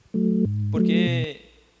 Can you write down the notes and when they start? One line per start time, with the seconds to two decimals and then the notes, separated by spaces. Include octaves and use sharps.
0.14 F#3 A3
0.45 G#2
0.76 F#3 A3
1.07 B2